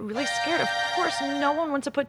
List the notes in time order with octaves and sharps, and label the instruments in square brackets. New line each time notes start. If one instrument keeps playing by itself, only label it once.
[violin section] D5 F5 G5 A#5 G6 A#6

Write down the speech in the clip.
really scared. Of course, no one wants to put